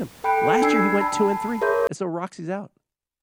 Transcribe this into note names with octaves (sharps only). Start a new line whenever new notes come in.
A4 G5 B5 F#6 D7
D4 G#5 E6 C7
A5 B5
G#4 A#4 C#5 E5 C6 G6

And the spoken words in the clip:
them. Last year he went two and three, and so Roxy's out.